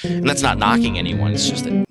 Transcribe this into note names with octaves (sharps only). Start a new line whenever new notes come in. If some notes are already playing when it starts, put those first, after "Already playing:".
F3
C#3
F#1
A#3
F#1
F2
G#2
C#3
B3
G3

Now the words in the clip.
and that's not knocking anyone it's just that